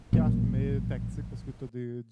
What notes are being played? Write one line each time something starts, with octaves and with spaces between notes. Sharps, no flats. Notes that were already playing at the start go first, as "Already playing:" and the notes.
A1 A#2 F#3 A#3